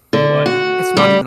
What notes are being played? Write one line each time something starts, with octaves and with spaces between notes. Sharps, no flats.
D3
F#4
G3